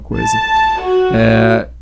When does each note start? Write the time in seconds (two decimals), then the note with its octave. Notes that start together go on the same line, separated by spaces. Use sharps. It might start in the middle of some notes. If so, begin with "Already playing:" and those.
0.18 A5
0.81 F#4